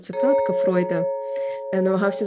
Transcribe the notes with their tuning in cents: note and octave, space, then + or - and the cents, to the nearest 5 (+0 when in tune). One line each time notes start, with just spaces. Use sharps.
G#4 +45 C#5 -15 A#5 -5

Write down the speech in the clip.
цитатка Фройда, е, намагався